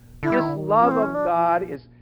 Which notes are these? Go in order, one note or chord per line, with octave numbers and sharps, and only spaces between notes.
D3 E4
G3
D#3
D3
D#3
F3 C#4
E3 C4
C#4
F#3 D4
F3
E3
F3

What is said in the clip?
This love of God is